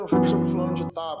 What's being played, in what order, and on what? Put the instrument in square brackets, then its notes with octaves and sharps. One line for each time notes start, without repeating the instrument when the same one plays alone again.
[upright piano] F#2 E3 B3